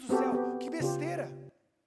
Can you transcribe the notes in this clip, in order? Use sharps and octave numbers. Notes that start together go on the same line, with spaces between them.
B3 C4 F#4 G4 A4
B3 G4
C#3 F4 G4